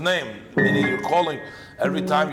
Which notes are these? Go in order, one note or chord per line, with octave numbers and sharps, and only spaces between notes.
A#1 D3 G3 G#3 A6 A#6
G#6 C7
F#3